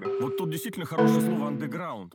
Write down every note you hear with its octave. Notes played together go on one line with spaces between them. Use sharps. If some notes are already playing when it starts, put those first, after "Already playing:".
G4
D3 A3 E4 A4 B4